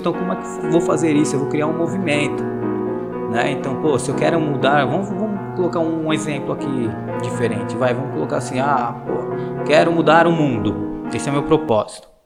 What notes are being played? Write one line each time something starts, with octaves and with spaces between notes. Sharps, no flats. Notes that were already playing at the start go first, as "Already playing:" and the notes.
Already playing: F#3
A#3 C#4 F#4
F#3
A#3 C#4 F#4
B2
G#3 B3 F#4
B2
G#3 B3 F#4
A#2
G#3 B3 D#4 F#4
A#2
G#3 B3 D#4 F#4
F3
B3 F#4
F3
B3 F#4
C#3
G#3 B3 D#4 F#4
C#3
G#3 B3 D#4 F#4
B2
A#3 F4
B2
A#3 F4
F3
G#3 D#4
F3
G#3 D#4
A#2
F3 B3
A#2
F3 B3
B2
A#3 F4
B2
A#3 F4
C#3
F3 B3 F#4
C#3
F3 B3 F#4
D#3
G#3 B3
D#3
G#3 B3
D#3
A#3 C#4 F4
D#3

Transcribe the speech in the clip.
Então, como é que eu vou fazer isso? Eu vou criar um movimento. Né? Então, pô, se eu quero mudar, vamos, vamos colocar um exemplo aqui diferente. Vai, vamos colocar assim, ah, pô, quero mudar o mundo. Esse é meu propósito.